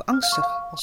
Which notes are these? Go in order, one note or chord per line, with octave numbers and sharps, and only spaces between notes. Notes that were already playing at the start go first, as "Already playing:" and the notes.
F6
F5
C#6
F5